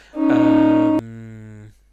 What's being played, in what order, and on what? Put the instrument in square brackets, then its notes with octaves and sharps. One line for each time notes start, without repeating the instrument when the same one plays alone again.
[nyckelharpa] C#4 D#4